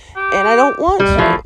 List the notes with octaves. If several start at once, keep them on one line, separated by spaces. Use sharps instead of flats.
G4
G3
E3 F3 A3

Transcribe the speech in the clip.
And I don't want to.